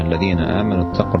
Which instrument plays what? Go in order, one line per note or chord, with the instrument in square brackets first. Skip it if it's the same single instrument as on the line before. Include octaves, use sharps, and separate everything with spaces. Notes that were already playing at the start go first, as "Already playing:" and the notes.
Already playing: [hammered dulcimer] C3 F3
A#4
[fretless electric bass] F2
E2
[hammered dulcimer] F4
[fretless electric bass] F2
[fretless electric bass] G1 G2 [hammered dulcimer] C4